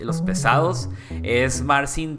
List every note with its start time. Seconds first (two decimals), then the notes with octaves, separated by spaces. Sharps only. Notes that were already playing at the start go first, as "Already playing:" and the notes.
0.09 E3
0.23 F#3
0.38 C#3
0.52 C#3
0.67 B2
0.81 F#2
1.10 E2
1.25 F#2
1.40 E2
1.55 E2